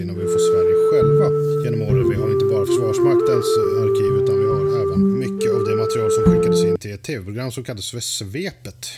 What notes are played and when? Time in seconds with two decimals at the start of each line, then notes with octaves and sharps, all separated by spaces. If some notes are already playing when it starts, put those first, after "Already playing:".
Already playing: F3
0.14 A4
1.02 D3
1.89 C3 G4
2.01 A2 F4
2.15 C3 G4
2.67 F4
2.76 G4
2.98 F4
3.20 A4
3.34 G4
3.42 A4
3.63 A2 G4
4.08 C3
4.51 D3
4.95 G3
5.38 A4
5.52 G4
5.65 A4
6.26 F3